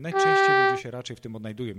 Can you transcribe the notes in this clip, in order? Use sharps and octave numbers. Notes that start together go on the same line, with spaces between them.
G4